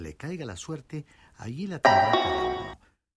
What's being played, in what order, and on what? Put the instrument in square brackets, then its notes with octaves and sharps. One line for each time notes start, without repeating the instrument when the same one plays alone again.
[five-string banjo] G5 A#5 B5
F#4